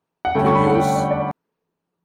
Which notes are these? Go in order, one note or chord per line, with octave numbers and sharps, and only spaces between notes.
F#5
G2 D3 A3 C#4 G5
C#6
B5
F#5
G5
D5
D5